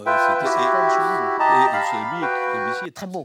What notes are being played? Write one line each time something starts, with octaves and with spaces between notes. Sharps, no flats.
F4 B4 E5 G5
E4 F#4 G4
G4 D#5 A5 A#5
F5 B5
F#4 B4 G5